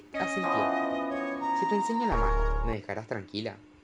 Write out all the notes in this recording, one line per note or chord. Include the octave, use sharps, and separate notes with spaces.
C#4 D#5
E3 F3 B3
C#5
A#5
D1 G#4 A#4 C#5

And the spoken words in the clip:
asintió. Si te enseño la mano, ¿me dejarás tranquila?